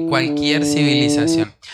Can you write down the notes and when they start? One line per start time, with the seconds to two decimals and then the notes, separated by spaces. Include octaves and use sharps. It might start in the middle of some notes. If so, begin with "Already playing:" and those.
Already playing: E3
0.26 D3
1.25 E3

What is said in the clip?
cualquier civilización.